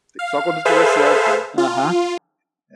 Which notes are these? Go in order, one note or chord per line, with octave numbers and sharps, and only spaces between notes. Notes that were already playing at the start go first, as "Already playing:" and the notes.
F5
G#4 A4 B4 C5 E5 F5
F4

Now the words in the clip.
Só quando tiver certo, né? Aham. Uhum.